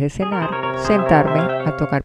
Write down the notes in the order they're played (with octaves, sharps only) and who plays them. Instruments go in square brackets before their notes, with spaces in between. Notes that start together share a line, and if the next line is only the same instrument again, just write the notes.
[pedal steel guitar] G#4
A#4
[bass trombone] C3 [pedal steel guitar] G#4 C5
[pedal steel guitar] A#4 C#5
A#4 C#5
A#4 C#5
G#4 C5
E5
A#4 C#5
C5 E5
C#5 F5
E5 G5
C#5 F5